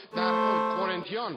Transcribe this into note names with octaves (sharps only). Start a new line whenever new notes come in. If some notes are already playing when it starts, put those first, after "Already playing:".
A3 C5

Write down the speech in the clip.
در قرنتیان